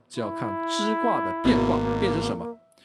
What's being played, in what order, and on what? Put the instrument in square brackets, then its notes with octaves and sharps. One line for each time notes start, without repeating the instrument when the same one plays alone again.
[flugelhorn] E4
[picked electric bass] G#1 [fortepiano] B2 [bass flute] A#3